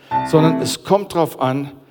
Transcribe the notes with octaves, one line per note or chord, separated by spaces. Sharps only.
C2 A5
C3 E3 A3